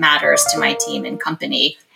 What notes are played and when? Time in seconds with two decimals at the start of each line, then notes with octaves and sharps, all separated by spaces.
0.23 D5
0.35 D6
0.46 F5
0.57 A#4